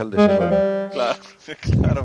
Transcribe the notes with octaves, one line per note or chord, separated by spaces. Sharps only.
G#3
G3
F3
G3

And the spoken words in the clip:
al desarrollo. Claro, claro,